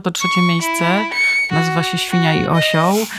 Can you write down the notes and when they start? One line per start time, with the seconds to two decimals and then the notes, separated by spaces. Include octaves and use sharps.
0.21 C#6
0.62 E4
1.14 C#7
1.52 F#4
2.10 F#4
2.55 D#5